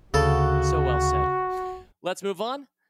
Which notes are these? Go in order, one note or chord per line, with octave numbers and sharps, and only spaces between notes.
D2 C#3 F#4 A4